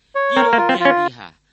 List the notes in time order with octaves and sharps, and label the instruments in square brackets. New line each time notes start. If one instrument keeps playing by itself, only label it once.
[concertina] C#5
[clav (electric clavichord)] C4 [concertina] A#4
[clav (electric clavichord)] A#3
[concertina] F4
[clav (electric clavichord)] C4
[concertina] F4
[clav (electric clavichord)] C#4